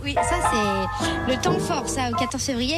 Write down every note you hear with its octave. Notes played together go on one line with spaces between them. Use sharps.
B4 D#5 F5 A5 A#5
G#5 A5 C6 D#6 E6 A6
G#1 E4 G#6
D#3 E3 G3 A3
F5 C6 E6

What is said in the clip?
Oui, ça c'est le temps fort, ça, au 14 février.